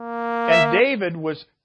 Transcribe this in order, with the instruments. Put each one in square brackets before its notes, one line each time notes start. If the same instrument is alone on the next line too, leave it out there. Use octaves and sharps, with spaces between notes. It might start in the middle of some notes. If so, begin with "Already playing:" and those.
Already playing: [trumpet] A#3
[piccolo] E5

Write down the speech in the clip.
And David was